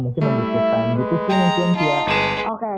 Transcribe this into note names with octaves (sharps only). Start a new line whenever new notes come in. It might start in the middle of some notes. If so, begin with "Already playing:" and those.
G3 A3 E4 E5
G#3 B4
G5 A#5
D#4 F4 A5
G1 G#3 B4 D#7 E7